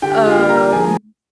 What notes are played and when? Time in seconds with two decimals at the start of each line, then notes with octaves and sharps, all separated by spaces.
0.02 D3 G4 G5
0.26 F4 F5
0.38 A#3
0.49 A#4 A#5
0.72 F3 G#4 G#5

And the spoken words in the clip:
um,